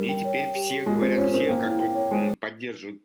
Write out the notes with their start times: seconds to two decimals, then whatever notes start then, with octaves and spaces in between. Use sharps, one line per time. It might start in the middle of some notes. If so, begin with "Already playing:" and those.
Already playing: G3 A#4
0.09 G5
0.25 C#5
0.39 G5
0.55 G4
0.70 G4
0.86 G#3 F4
1.01 C4 F4
1.17 C#4 F4
1.33 C4 A#4
1.48 A#3 G5
1.65 E4
1.80 G5
1.95 C#5
2.11 G#3 C5